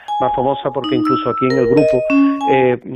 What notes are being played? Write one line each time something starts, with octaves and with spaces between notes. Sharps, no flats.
G#5
D#4
E6
A#4
D#5
C#4
G#5